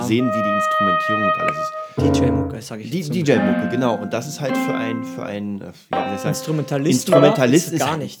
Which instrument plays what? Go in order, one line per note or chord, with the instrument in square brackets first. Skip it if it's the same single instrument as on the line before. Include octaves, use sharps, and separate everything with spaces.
[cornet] D#5
[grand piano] F1 C#3
[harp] F3 G6 [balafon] F#3 A#3 B3
[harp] C4 C5
[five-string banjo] C4
E5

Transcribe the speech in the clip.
und sehen, wie die Instrumentierung und alles ist. DJ-Mucke, sage ich Die. DJ-Mucke, genau. Und das ist halt für ein, für ein, äh, ja, wie soll ich sagen? Instrumentalist oder? Ist gar halt, nichts.